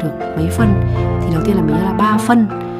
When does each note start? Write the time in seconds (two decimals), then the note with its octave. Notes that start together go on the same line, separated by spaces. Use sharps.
0.38 F2
0.59 F1 A#1 C3
1.40 A3